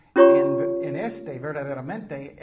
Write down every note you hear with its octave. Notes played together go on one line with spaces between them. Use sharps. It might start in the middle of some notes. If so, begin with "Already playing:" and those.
C#4 F4 G4 C#5 A#5 C#6